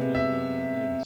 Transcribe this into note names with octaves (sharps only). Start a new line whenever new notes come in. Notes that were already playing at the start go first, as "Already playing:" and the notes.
Already playing: C3 G#3 B3 E5
E5